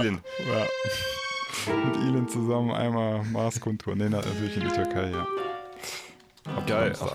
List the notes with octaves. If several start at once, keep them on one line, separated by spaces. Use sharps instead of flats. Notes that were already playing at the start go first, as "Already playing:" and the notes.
C5
G6
C#6
A3 E4 G4 A#4
G#3
F4
G4
F#4 D5 F5
D#3 G3 B3 C4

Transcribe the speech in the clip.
Ilin. Ja. Mit Elin zusammen einmal Marskontur. Nee, na, natürlich in die Türkei, ja. Ab Geil. Samstag.